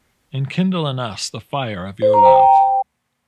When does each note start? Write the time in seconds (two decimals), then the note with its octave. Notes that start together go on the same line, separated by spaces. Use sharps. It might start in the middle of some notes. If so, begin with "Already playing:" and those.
2.02 C5
2.14 A#5
2.25 G5